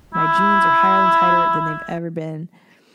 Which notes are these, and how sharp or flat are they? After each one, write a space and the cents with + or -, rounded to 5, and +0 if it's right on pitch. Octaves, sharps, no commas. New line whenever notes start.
E4 +5